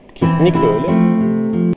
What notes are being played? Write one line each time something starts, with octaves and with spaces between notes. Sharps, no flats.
E3 C4 E4
D4
C3 C4 E4
F3 A3 C4
C3
F3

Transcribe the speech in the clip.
Kesinlikle öyle.